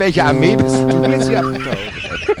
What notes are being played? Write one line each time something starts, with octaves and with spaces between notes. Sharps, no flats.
C3